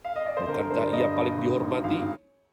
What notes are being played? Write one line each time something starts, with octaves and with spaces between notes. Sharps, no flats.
F5
D#5
D5
C5
D3 A#4
A#4
G2 C5
D5
G2 D#5
G2
G#1
G#1
G#1 F5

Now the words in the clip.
Bukankah ia paling dihormati?